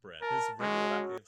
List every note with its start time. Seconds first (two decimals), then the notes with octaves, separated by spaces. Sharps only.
0.22 A#4 A5
0.60 F#2 F#3 G#3 A#4